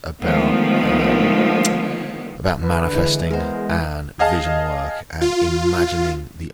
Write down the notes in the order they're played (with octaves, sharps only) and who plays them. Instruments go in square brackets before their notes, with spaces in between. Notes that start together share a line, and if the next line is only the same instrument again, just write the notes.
[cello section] D3 D#3 F3 G#3 A3 B3
[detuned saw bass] D3 [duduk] B4
[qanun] E3 G#3
[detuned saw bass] G#3 [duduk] B3 [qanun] A#4 C5
[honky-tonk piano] G#4 D#5 F5 A5
[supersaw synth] F4